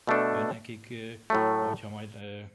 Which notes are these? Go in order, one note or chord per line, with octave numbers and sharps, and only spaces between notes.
B2 A3 D4 A4
A2 F#3 A3